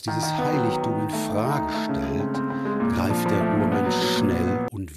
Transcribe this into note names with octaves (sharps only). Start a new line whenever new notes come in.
D#3
D#3
B3
F#3
F#3
D#3
D#4
A3
A3
D#4
D#4
A3
C#3
G#3
C4
C4
C4
G#3
A#2
D4
F3
F3
A3
A#2
B3
F#3
F#3
A#2
B3
B3